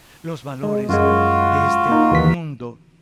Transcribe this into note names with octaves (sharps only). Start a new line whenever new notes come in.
G#3
F#2 G#3 F4 F#4
A#3 D#4
D#2 E3 B6